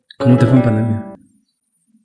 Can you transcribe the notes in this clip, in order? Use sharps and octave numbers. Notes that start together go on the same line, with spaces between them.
C#3
E3
E4
D4
G3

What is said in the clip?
¿Cómo te fue en pandemia?